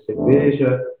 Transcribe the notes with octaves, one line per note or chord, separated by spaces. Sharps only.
E2 C3 E3 A3 D4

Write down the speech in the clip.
cerveja,